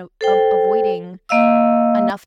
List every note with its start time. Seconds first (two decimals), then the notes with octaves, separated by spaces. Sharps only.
0.21 A4 C5 G5
1.29 A#3 D#5 F5 E6